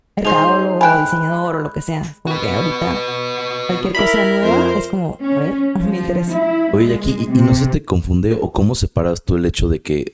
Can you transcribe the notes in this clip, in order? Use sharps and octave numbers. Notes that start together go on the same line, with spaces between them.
G#3 D#4 C5 F7
G5 G#5 B5 F#6
F#4 B4
E4 A#4 B5
F2 C5
C#4
F3
E4
G#3
C3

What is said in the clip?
mercadólogo, diseñador o lo que sea. Es como que ahorita cualquier cosa nueva es como, a ver, me interesa. Oye, aquí, ¿y, no se te confunde o cómo separas tú el hecho de que,